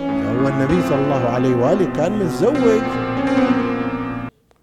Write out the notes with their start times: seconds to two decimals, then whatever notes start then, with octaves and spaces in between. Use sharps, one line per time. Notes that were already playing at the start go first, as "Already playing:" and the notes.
Already playing: E3 C#4
0.09 A2
0.40 A2
0.69 F3 C4
1.01 A2
1.32 A2
1.63 B2
1.94 B2
2.24 B2
2.54 F3 C4
2.85 A#2
3.16 A#2 C#4
3.27 C4
3.37 B3
3.47 F3 A#3
3.78 A#2
4.09 A#2